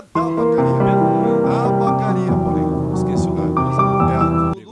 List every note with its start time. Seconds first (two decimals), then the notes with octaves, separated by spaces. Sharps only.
0.15 E3 C6
0.37 A#3
0.58 C3
0.80 G3
1.01 E3
1.23 A#3
1.44 C3
1.65 G3
1.87 C3 D6
2.08 F#3
2.29 E2
2.51 D#3
2.71 C3
2.93 F#3
3.15 E2
3.37 D#3
3.57 C3 D6
3.78 G3 D6
4.00 E2 E6
4.21 E3 E6